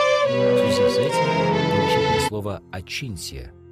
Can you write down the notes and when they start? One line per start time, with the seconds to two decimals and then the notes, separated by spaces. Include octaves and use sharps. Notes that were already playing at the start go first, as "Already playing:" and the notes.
Already playing: C5 D5
0.27 B2 G3 B4 C#5
1.11 F#2 C#3 E3 G#3 A#4 C5
1.54 A4 B4
1.95 E2 C#3